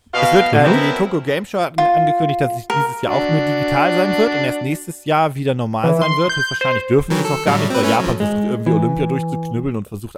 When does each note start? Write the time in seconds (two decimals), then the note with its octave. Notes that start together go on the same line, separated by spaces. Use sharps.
0.14 B2 F5
0.64 B2 F#3 B3 C4 E4 A#4
1.78 F4
2.70 A#4
3.07 D4 F#4
5.84 E3
6.02 C6
6.29 G6
6.61 C5
7.10 D#3 E3 F#3
7.25 A4
7.47 A2 F#3 G3
7.70 C4 B4
7.83 A3 C#4 B4
8.00 F3 F#3
8.20 G#3
8.66 E3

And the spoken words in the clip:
Es wird, äh, mhm. äh, die Tokyo Game Show angekündigt, dass es dieses Jahr auch nur digital sein wird und erst nächstes Jahr wieder normal sein wird. Höchstwahrscheinlich dürfen sie es auch gar nicht, weil Japan versucht irgendwie Olympia durchzuknüppeln und versucht